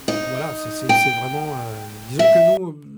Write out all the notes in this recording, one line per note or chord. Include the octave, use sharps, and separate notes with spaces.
D#4
G5
E5